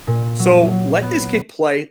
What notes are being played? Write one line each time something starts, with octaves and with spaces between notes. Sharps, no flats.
A#2
F#3
F#3
B3